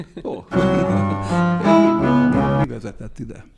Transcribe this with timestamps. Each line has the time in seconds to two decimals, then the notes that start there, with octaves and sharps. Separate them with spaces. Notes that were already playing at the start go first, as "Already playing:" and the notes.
0.51 C2 F#3
0.86 G2
1.29 F3
1.62 G#3 E4
1.98 C#2 B3
2.30 C#2 C#3